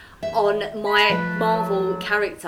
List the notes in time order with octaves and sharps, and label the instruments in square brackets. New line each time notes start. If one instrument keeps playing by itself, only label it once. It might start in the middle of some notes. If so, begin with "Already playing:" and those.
[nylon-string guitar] E5
[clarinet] B5
[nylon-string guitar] F3 A3 [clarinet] B4
[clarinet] F#3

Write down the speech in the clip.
on my Marvel character.